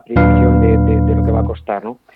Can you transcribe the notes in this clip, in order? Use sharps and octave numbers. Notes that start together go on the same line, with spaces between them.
D#2 A#2 F#3 D4 B4 F5